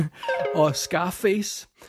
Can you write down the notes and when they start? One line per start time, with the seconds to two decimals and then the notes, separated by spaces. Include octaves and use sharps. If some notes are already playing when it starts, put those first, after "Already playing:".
0.23 A#5
0.28 C5
0.34 F5
0.39 C#5
0.45 G#4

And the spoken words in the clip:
og Scarface.